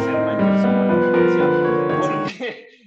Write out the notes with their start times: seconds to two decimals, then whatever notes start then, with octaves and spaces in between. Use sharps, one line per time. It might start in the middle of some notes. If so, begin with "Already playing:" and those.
Already playing: A2 C4 A#4
0.14 D#4
0.39 G3
0.64 B3
0.89 F3 B4
1.14 F3 A#4
1.39 D3 B4
1.64 A#3 C#5
1.89 D#3 C#5